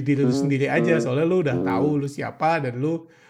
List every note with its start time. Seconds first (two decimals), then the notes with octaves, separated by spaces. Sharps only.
0.23 B2
0.33 C#3
0.76 A#2
1.51 F2
1.62 F#2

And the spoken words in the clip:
diri lu sendiri aja soalnya lu udah tahu lu siapa dan lu